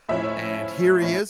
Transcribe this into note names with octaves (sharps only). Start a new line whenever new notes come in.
A2 F3 C#4 E4 E5
A2 F3 C#4 E4